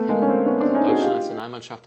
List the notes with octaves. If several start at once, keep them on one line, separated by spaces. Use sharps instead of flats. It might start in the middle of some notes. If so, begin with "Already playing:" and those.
Already playing: A3 B3
G#3 A#3
C#4
A#3 C4
B3 C#4
C4 D4
C#4 D#4
F#4 G#4
F4 G4